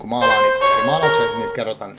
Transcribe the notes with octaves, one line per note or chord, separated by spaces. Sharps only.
C5
C#5
A#4